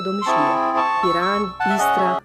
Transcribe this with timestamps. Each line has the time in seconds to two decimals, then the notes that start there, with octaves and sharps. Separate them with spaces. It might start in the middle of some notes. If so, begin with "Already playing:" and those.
Already playing: E6
0.22 C6
0.26 C4 E4 G#4 A5 C#6
0.77 A5 C#6
1.03 C#6 E6
1.22 C#6 E6
1.60 F#5 A5
1.70 E5
1.78 C#4 G#4 D#5 F#5
1.97 C#5 E5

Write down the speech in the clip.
domišljijo. Piran, Istra,